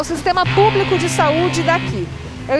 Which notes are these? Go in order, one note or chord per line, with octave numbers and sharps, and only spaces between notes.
C2 C3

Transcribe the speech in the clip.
o Sistema Público de Saúde daqui. Eu